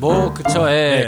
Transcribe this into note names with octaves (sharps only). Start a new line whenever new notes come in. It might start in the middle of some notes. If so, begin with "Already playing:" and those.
D2 D3 G3 A#3
G#1 G2 D3 F5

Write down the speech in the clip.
뭐 그쵸. 예.